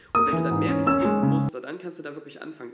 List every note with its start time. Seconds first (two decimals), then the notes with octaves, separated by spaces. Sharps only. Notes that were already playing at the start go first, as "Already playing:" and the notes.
0.15 A#3 D#6
0.33 E3
0.51 G#2
0.69 C#4
0.86 C#4 E6
1.05 G#3
1.23 C#3